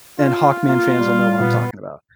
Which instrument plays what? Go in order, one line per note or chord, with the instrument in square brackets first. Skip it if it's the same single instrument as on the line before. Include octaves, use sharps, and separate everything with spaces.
[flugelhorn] F4
[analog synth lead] A#3 [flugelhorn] F4
[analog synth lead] G3
[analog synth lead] A#2 [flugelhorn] B3